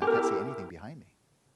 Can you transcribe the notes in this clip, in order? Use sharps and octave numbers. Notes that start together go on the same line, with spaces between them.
G4
A#4
G4
E4